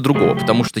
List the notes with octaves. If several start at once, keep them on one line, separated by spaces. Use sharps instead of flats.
F2 C#3 F#3 A3 G#4
G4